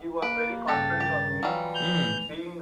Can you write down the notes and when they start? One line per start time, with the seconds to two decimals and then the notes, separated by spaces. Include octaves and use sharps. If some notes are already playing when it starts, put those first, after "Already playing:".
0.22 A#3 B4 D7
0.67 G2 C#3 F#4 G4 A4 A6
1.00 D#3 G4
1.43 E3 F#3 G3 F4
1.75 G6 F7